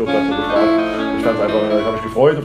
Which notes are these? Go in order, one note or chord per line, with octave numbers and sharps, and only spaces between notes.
F3 C#4
F3
D4
A3
D#4
E4
F3
A2 D#4
A2
C#4
A2
D4
F3
E3 D#4
A2
E4
A3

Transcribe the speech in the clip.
auch gerade so gefragt, ich fand es einfach, ich habe mich gefreut auf